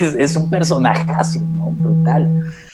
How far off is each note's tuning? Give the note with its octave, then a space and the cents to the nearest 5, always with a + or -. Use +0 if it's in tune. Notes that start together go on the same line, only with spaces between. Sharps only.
E3 -15
E3 -30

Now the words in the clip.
es, un personajazo, ¿no? Brutal.